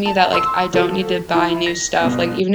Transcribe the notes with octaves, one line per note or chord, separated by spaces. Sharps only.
A5
C6 E6
F3 F#4 A4
E4 F4
A#6
G1 B2